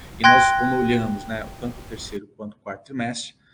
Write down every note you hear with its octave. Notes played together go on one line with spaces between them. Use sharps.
G5 C6 F#6 G#6 A#6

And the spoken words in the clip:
E nós, quando olhamos, né, tanto o terceiro quanto o quarto trimestre,